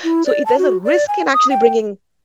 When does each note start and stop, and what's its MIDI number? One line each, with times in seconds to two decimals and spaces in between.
0.04 0.23 64
0.26 0.43 74
0.46 0.58 81
0.58 0.77 66
0.85 1.05 74
1.08 1.24 80
1.34 1.47 87
1.50 1.73 79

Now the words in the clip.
So it, there's a risk in actually bringing